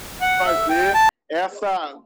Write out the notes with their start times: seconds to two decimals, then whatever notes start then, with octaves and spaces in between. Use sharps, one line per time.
0.22 F#5
0.46 E5
0.69 G5
0.94 A5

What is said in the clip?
fazer essa.